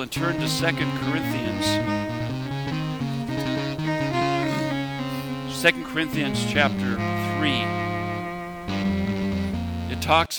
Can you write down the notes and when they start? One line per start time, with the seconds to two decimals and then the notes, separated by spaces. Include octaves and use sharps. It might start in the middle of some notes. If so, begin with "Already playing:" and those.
0.16 C#3 D#4
0.38 D#3
0.45 C4
0.59 C#3
0.74 C4
0.80 C#3
1.01 C3 C#4
1.23 A#2
1.30 D#4
1.44 G2
1.58 D#4
1.66 G#2
1.80 A#2
1.87 G#2 D#4
2.09 A#2
2.20 A#2
2.29 C3
2.43 C#4
2.51 C#3
2.67 C#3
2.71 D#3 C4
3.00 C#3 A#3
3.28 C3 D#4
3.37 C#3
3.46 C3
3.57 C#3
3.78 D#3
3.86 D#4
4.00 C#3
4.13 C3 F4
4.21 C#3
4.43 D#4
4.71 C#4
4.99 C4
5.28 C4
6.13 C#3 G#3
6.34 A#2
6.55 G#2 G3
6.77 G2
6.98 G#2 F3
8.68 G2 G3
8.85 G2
8.89 F2
9.05 G#2
9.10 G2
9.22 G2
9.32 F2
9.53 F2 A#3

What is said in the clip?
and turn to 2 Corinthians, 2 Corinthians chapter 3, it talks